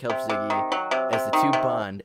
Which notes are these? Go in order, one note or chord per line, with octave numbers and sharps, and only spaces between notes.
C3
C3
D#3
F#3
C3
C3
D#3
C3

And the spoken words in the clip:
helps Ziggy as the two bond